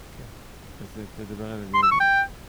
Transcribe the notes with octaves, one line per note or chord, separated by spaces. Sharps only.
C6
E6
C#6
G5